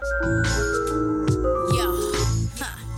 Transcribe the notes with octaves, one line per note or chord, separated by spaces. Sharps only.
C#5 F6
G6
E4 F#6
G6
E4 F#6
G#4
F6
A#4 E6
D#4
D#4
F#4
C5 D#6
D6
F4
D6
F4 D#6
G#4